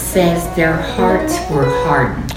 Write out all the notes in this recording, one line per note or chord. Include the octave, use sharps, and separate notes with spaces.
F#3
D#4
B2 F4
F4
F#3 F#4
F4
B2
C#4
F#3 B3
A#3
B2 D#4
D#4
F#3 F4
F#4
B2 G#4
B4
F#3